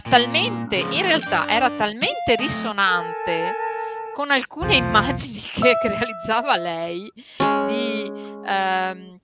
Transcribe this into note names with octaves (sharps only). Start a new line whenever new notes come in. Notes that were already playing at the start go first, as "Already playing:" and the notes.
A#2
C#3 F3
E3 A3
D4 G5
F5
A3 D#5
A4 A#4 G#5 A5
B1 E2 C3 F3
E5 E6
G#3 C#4